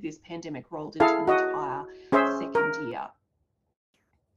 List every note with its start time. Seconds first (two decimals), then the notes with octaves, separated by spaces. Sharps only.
1.00 E4 G#4 A4 F5
1.28 F#4 D#5
2.12 C#4 G#4 C5 E5
2.55 A#4